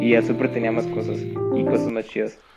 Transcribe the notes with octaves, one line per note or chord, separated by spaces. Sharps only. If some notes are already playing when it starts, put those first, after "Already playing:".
Already playing: B2 G3 D4
B2 E4
G3
G3
E4
E3 F4
A2
G3
A2 G4
C4
E3
D4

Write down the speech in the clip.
Y el super tenía más cosas. Y cosas más chidas.